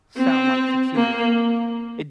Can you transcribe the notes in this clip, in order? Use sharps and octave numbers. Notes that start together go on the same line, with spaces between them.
C4
A#3